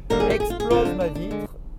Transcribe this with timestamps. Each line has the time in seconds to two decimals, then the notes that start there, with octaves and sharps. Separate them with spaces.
0.10 D#2 D3 G3 A#3 A#4
0.20 G#4
0.30 G4
0.40 G#4
0.50 F4
0.60 G#4
0.70 F2 D3 F3 F4
0.85 D4
1.01 D4
1.15 D4
1.31 D3 G#3